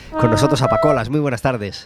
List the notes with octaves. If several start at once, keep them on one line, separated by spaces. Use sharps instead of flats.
D#4
E5